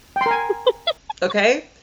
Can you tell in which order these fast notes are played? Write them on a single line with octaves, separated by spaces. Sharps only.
G5 C6 A#4 G#5